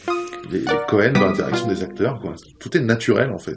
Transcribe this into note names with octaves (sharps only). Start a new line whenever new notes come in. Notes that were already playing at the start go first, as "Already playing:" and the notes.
F4 D#6
A#4 D5 F#5
C3 G3 B3 D6 D#6 B6
B2 G3 F4